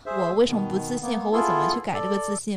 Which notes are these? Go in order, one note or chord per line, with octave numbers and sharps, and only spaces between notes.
G#4 C5 E5
B2 D#3 B3
A#3 B3
B3 E4 F4 G#4 A4
A4 D5